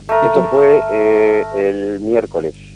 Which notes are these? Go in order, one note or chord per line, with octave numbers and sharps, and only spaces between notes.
A3 A#4